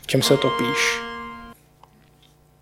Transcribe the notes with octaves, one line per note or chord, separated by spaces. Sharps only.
A#3 C6